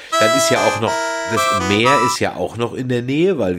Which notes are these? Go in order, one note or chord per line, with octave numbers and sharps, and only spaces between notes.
E4 E5
D4 G#4 C5
E4 A#4
C5 E5 D6
E3 B3
B5 D6 E6